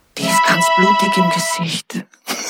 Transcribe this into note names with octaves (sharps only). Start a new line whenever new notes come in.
E5 B5